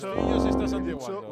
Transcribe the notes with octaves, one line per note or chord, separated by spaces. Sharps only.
F#1 C2 C4